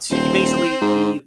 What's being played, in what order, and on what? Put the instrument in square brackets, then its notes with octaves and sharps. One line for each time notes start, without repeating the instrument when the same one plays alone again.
[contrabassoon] D#1 [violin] C4 C5
[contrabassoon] G#2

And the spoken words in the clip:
to he basically he